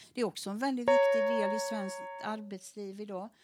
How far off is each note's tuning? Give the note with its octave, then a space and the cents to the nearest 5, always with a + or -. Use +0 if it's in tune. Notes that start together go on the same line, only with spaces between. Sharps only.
C#5 +0 A#5 -20